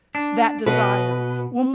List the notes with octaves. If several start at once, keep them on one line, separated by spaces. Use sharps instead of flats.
D4
B2 B4 D#5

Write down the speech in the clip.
that desire, when